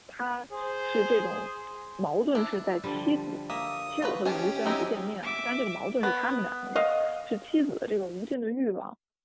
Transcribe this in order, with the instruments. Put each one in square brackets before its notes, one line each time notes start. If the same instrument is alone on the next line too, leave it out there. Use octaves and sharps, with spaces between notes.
[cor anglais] G#4 [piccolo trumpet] C5
[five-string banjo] D4 E4
[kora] D3 F3 G3
[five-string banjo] A#3 [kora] E5 [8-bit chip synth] D#6
[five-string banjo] F4 F#4 B4
[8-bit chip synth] C#4 G4 [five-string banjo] G#4 G#5 A5
[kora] F#3 G#4 [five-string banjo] C4 D#4 E4
[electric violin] E5 D6
[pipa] B3
D#5 F5